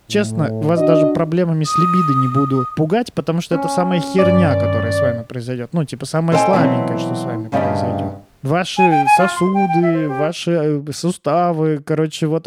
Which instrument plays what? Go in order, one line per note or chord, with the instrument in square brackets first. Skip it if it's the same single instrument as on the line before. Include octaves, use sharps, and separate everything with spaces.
[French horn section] A2
[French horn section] D4 F#4 [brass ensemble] D#5
[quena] D#6
[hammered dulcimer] C#4
[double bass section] G2 D#3 [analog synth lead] D5
[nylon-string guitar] A4 C5 D#5 E5 G5 G#5
B2 E3 F#3 B3 C4
D2 G2 C#3 G4 D5 D#5
[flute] G#5
G5
G#5
F4
C6
G5
G5
E5
C5
G4